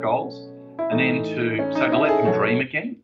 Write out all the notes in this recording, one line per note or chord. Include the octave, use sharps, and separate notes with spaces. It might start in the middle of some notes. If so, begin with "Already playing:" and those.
Already playing: B2 F#3 A3 C#4
E4
A2 E3 A3 D#4
C#4
D#4
E4
A4
G#4
B2 F#3 A3 C#5